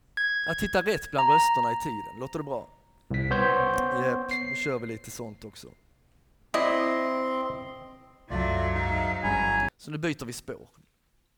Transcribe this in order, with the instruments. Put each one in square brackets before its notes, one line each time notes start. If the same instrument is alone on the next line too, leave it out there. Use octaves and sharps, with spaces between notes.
[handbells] G#6
A#5
[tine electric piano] C2 B6
B3 C5 C#5 G6
C7
[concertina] C4 C6 [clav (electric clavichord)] E4 D5 [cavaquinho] D#5
[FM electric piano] C2 F#2 E5 [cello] F#3 [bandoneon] A3 F4 D5
[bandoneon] G#2 D#4 F5
[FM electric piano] G1 G2 B5 [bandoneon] E2 C#4 A#5 [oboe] G#5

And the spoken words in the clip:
Att hitta rätt bland rösterna i tiden, låter det bra? Jep, nu kör vi lite sånt också. Så nu byter vi spår.